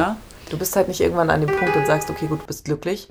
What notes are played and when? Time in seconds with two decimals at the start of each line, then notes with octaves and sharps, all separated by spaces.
1.48 G4
1.57 B4
1.67 G#4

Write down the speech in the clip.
ne? Du bist halt nicht irgendwann an dem Punkt und sagst, okay, gut, du bist glücklich.